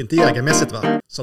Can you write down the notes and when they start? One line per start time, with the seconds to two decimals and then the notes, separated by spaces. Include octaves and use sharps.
0.18 D#3 G3 A#3 D4 F4
0.50 D#3 G3 A#3 D4 F4
0.83 D#3 G3 A#3 D4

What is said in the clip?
är inte jägarmässigt va? Så